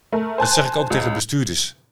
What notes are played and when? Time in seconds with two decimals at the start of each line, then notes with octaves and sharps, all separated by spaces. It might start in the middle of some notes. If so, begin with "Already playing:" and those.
0.12 A3 A#4
0.38 C5 G#5 A5 F#6
0.90 C#2